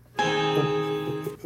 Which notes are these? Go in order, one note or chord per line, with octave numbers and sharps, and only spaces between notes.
D#3 C4 G#4 G#5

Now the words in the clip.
Up, up, up,